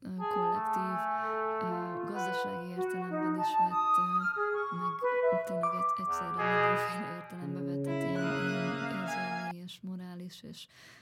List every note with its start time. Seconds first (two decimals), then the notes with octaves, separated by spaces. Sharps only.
0.20 G#4 A5
0.55 A3
0.90 G#5
1.24 A4
1.69 F4
2.15 B4 F#5
2.75 F#4
3.09 D#4
3.38 A5
3.72 D#6
4.19 F6
4.37 G#4
4.53 C#6
5.02 B4
5.23 E5
5.63 D6
6.05 E2
6.38 B2 G#4
7.42 C#3
7.87 E4
8.19 A#3 E5 F5 D#6 F#6
9.07 G#5